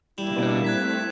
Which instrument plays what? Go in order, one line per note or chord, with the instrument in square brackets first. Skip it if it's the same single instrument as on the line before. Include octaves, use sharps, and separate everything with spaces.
[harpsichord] G3 [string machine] A#3 D4 [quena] E4 [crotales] E7
[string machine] A3 C4 [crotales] F#6 G#6 B6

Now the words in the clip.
Okay. Ähm,